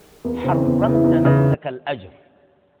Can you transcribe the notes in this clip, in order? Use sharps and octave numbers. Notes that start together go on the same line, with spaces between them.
E2 A#3
B3
C#3 E3 C4
C#4
E2
C#3 E3
E4
E2 D#4
C#3 E3